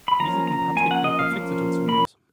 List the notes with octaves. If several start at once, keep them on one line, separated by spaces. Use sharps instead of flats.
B5
F3 A#3 C#4 A#5
A#5
F3 A#3 C#4 G#5
F#5
D#5
F5
F3 A#3 C#4
F3 A#3 C#4 B5